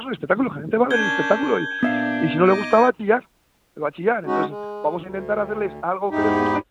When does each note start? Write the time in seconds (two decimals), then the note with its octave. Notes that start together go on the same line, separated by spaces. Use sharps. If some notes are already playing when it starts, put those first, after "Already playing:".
0.91 C#4 D4 A#4 G6 G#6 G7
1.83 A#2 B3 D4 E5 F5
2.45 D#4 D#5 D6
4.26 G#3 C#4 D#4 F#4
4.48 G#3
5.02 D2
6.11 E2 G#2 D#4 E4 G4